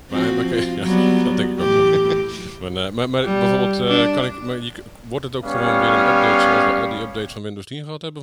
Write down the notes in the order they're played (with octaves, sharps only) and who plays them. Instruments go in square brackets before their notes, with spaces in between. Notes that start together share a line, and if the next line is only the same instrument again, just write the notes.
[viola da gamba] F3 C4 F#4
F4
F#3 G3 B3
A2 E3 G4
G3
D4
[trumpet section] G3 B3 C#4 C#5 F5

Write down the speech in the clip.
Maar, maar je- ja, dat denk ik ook wel. maar, maar, maar bijvoorbeeld, kan ik, maar je, wordt het ook gewoon weer een update zoals we al die updates van Windows 10 gehad hebben?